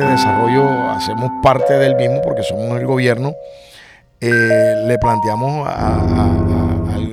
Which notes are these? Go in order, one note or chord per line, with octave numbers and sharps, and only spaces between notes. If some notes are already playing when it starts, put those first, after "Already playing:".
G2 C3 F#5 A5
B4 C#5 D#5 F5
G6
D#5
A#5
G1 E2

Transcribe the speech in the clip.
de desarrollo, hacemos parte del mismo porque somos el gobierno. Eh, le planteamos a,